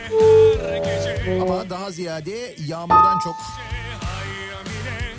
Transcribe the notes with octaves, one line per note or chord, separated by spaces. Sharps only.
A4
E2
F#3
A5 D#6